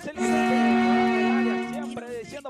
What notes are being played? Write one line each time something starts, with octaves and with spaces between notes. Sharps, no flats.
A#3 F#4